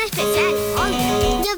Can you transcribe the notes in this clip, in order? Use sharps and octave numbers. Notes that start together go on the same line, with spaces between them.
G#3 C#4
F#3 B3
F#3 B3
G#3 C#4
F#3 B3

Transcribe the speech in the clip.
especial, obvio. Ya